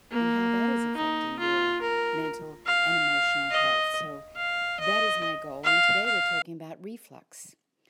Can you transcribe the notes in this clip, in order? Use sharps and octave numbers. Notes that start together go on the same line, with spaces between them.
A#3
D#4
F4
A#4
F5
D#5
F5
D#5
F5
F5